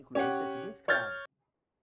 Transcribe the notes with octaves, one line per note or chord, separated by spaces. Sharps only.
C#4 G4 F#5
C#5 F6 G6 A6